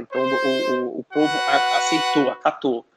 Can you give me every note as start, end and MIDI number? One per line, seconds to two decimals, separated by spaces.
0.13 0.82 72
1.14 2.42 66
1.14 2.42 71
1.14 2.42 78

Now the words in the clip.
Então, o, o, o povo aceitou, acatou.